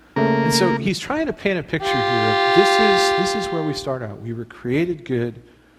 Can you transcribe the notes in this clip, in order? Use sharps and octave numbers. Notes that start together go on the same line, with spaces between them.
C#3 A3 A#3
F4 G4